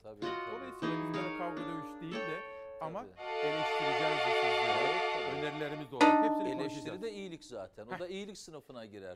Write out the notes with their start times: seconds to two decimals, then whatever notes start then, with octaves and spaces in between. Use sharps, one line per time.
0.22 F4 F#4 D#5 F#5
0.82 E3 D#4 G#4
1.13 G#4 A#4 C#5 F5
1.57 D4
2.11 A4 C#5 G5
3.20 F#4 A4 D#5 F5 F#5 D6
6.01 D4 D#4